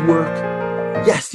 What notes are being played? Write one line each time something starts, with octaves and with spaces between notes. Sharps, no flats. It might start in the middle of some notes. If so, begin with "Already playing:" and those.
Already playing: A#2 F3
D5
C5
G#4
A#4
D5
A#2 F3 D#5